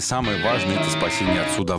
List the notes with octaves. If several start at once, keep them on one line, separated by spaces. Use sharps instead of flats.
A3
G#3
F#3 C#4
D#3 E4
C3
C#3 D#4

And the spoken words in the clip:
самое важное– это спасение от суда